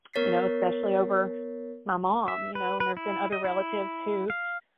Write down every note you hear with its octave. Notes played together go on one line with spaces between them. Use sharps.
B3 A#4 C#5 A6 B6 C7
E5
B4
B4
E4
D#5
E4
F5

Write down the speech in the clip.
you know, especially over my mom, you know, and there've been other relatives who,